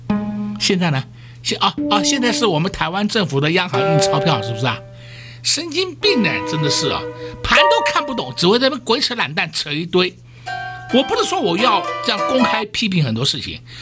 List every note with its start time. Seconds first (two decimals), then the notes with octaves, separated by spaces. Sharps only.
0.10 G#3
1.78 D4
3.74 G3
6.02 D#4 B4
7.57 D5 A#5
10.46 F#4 F5 G5
10.89 E4 G5 C#6
11.58 E4 F4 C5 F5
11.84 B4 D5
12.17 B3 E4 D5
12.38 D#5 E5 G#5 B5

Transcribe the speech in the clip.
现在呢？现啊啊！现在是我们台湾政府的央行印钞票，是不是啊？神经病呢，真的是啊，盘都看不懂，只会在那边鬼扯懒蛋扯一堆。我不是说我要这样公开批评很多事情，